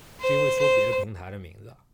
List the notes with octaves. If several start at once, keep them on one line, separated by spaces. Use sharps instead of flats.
C5
C5